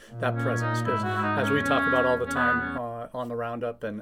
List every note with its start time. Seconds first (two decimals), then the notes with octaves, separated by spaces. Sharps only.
0.11 A#2
0.35 C#4
0.60 D#4
0.86 G#2 E4
1.04 F#4
1.17 E4
1.23 D#4
1.42 C#4
1.60 E2 C#4
2.27 C#4
2.36 B3
2.61 C#4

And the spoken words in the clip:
that presence because as we talk about all the time uh, on the roundup and,